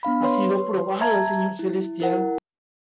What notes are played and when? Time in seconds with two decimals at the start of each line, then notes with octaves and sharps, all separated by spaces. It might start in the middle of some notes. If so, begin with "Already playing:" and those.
0.03 B3 D4 F5 B5
0.23 B4 C#5 C6
1.01 E5 A5 A#5 G#6
1.59 E4
2.00 E4 A#4 F#5